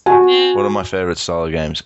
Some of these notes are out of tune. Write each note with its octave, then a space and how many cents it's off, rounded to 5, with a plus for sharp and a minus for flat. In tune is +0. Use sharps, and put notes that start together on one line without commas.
F#4 -20 G#5 +0